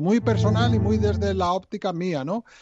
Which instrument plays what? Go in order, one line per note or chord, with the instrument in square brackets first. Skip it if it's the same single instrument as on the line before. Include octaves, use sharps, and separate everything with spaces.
[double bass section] F2 A2 A3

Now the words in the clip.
muy personal y muy desde la óptica mía, ¿no?